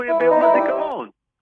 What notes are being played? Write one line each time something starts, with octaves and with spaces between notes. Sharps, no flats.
E4
E3
D#4
E4
G3